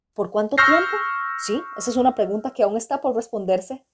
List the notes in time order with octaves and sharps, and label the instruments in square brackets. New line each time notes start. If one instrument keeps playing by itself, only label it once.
[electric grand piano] C#6 E6 F6 G6 A#6 C7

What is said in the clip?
¿Por cuánto tiempo? Sí, esa es una pregunta que aún está por responderse.